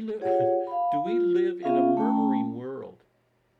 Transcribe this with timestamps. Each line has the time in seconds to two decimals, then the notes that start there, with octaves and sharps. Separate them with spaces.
0.21 F4 G4 G#4 C#5 F#5
0.67 F5 B5
1.07 F4
1.62 B3 C#4 F4 G#4 E5 F5
1.97 A3 C#4 G5 A#5